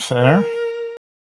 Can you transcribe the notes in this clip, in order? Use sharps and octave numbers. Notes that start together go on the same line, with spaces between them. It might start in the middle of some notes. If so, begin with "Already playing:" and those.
A#4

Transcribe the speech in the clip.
fair.